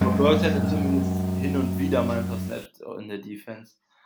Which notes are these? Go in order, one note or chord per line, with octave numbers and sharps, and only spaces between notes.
F#2 G#3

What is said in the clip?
Burks hätte zumindest hin und wieder mal ein paar Snaps in der Defense.